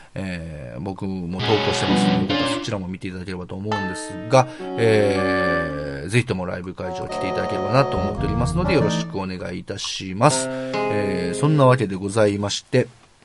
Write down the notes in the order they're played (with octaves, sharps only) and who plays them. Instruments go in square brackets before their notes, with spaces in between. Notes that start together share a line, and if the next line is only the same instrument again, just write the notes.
[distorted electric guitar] B2 C#4 [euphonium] G#3
[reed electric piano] F3 G3 D4 [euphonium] B3
[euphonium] C#4 [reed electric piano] D4 [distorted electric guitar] F4 D5
[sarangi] D#4 [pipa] A4
[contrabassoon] F#3 [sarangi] C#4
[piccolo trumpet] D5
[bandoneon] F#3
D2 F#3 D#5
[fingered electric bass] F2 G#3
[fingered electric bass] F#1 E2 [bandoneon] A#3
[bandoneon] G3 C#4 D4
[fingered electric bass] E3 A3 [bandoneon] D#4 D5
[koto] C3
G#3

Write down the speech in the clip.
えー、僕も投稿してますんで、よかったらそちらも見ていただければと思うんですが、えー、ぜひともライブ会場来ていただければなと思っておりますので、よろしくお願いいたします。えー、そんなわけでございまして、